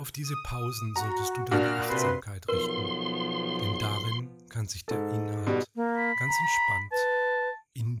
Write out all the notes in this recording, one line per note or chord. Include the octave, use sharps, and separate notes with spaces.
D#6
F#4 A#5
A#2 D4 F#4 F6
C3 B4 C6
B1 F3 B3 A#4 B4 C6
G#2 A4
B2 G3
A#3
B5
A#5
B5
B4 A5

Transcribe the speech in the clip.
auf diese Pausen solltest du deine Achtsamkeit richten, denn darin kann sich der Inhalt ganz entspannt in